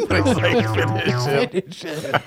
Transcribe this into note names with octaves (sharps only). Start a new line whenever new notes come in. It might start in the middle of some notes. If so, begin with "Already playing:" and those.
F#2
G2
A2
A2
G2
A2
B2
D3